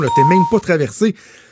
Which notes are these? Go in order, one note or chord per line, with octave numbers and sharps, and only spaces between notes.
A#5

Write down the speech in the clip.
Tu n'es même pas traversé.